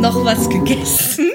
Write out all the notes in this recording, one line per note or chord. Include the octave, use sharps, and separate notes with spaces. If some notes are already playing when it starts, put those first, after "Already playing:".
Already playing: F#1 F#3 B5
B3
D#2
C#3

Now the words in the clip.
noch was gegessen.